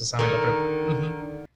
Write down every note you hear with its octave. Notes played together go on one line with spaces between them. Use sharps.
D3 D#3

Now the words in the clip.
usaba en la prepa. Ujú.